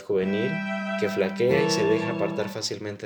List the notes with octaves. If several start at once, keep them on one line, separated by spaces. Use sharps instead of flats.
G3 E5 G5
E3 A#4 C#5 A5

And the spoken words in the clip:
juvenil que flaquea y se deja apartar fácilmente